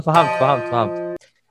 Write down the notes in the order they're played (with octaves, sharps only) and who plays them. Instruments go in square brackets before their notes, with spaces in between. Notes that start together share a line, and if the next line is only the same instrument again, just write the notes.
[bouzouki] F3 D#5